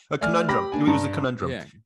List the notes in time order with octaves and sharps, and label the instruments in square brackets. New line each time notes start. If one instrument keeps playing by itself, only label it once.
[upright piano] A3 D5 G#5 F6
G4 B5 D6 A#6
A#3 D4 G#5
G2 A5 A#5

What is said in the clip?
A conundrum. It was a conundrum yeah.